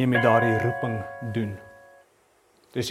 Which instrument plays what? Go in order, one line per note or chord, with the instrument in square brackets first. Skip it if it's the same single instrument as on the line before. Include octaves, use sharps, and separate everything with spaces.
[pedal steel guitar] C#5 F5 F#5 B5 C6